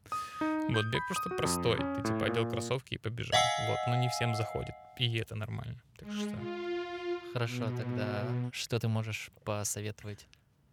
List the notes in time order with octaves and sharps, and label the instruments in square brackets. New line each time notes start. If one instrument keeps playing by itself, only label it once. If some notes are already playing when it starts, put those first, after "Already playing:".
[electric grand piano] D#6
D#4
G6
B5
D#6
F#4
F2
C#4
A2
A#2
[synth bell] D#5 F5 F#5 G#5 E6 C7
[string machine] G#3
F4
B2